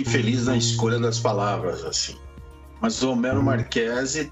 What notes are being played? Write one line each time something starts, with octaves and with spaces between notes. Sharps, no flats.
A#2
A#2
G#2
A#2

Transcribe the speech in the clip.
infeliz na escolha das palavras, assim. Mas o Homero Marquese